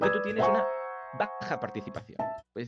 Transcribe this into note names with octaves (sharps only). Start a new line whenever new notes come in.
B4 D5 D#6 E6 G#6
C5 E5 F#5 G#5 A#5 C#6
E5 A5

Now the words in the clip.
que tú tienes una baja participación. Pues